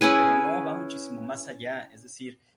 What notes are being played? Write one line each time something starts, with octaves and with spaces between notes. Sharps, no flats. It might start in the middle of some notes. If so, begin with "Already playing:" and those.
C#4 E4 G#4 B4